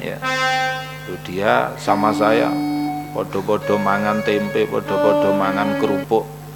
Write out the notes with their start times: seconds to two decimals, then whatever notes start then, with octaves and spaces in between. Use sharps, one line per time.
0.22 C4
1.87 D4 F#5
3.62 C#5
4.86 D4
5.42 C#4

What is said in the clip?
ya. Dia sama saya podo-podo mangan tempe, podo-podo mangan kerupuk.